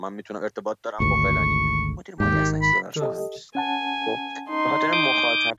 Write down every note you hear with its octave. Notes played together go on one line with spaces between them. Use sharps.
G#1 D2 C#6
D#2 G#2 G4
G#1 D#3
B5
G4 A4 D#5
C#4 F#5 G#5 A5
D#4 C6
D6 D#6 G6